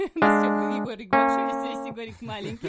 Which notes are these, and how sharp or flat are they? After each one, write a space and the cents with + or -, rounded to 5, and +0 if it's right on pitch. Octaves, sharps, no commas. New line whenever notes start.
G#3 +0 D4 +0 F5 +0
A#3 -30 C#4 -30